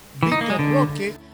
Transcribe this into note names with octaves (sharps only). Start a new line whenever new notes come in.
E3
D#4
A#3
G#3
D3